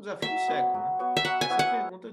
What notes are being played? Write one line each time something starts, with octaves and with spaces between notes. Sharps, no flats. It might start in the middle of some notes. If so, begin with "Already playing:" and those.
F#3 E5
B3 F#4 C#5
F#3
B3 F#4 C#5
E5
F#3 F#5
G#5
B3 E4 C#5
F#5